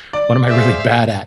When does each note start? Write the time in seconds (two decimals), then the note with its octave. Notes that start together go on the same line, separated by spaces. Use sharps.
0.13 D5
0.48 G#4 C5 E5 F5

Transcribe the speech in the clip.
what am I really bad at?